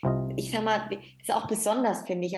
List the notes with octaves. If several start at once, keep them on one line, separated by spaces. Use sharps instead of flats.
C2 C3 F4 D#5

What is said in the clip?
ich sag mal, ist auch besonders, finde ich.